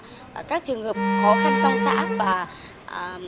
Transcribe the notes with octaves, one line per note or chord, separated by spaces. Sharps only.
G3 A#4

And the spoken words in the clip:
à, các trường hợp khó khăn trong xã và